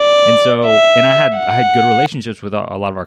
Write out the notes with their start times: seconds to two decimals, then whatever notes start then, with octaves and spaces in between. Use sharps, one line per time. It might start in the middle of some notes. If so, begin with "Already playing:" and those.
Already playing: D5
0.66 E5
1.38 F#5